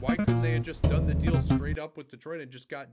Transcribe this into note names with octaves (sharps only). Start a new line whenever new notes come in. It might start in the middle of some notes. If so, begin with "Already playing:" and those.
Already playing: G#1
A#3
G#3
A#2 A#3
F1 D#2 C#3
A#3
C3 C4
C3 C4